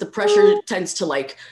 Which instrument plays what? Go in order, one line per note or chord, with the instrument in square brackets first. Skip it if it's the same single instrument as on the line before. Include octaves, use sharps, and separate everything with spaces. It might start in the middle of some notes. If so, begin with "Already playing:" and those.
[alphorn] G#4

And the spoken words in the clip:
the pressure tends to like